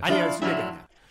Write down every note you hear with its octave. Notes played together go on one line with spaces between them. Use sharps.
F3 D4 E4 F4 D5 F5
A2 F3 F#3 D4 E4